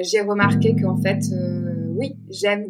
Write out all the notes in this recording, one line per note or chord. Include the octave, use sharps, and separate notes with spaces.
A2 D#3 G3 A3 B3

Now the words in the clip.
j'ai remarqué qu'en fait, euh, oui, j'aime